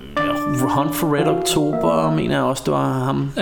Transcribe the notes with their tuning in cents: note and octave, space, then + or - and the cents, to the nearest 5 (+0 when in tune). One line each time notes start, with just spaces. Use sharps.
D4 +0 D5 +0
E3 +40 F#4 +0 F5 -10
A#3 +5 E5 -15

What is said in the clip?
Hunt for Red October, mener jeg også, det var ham, ja.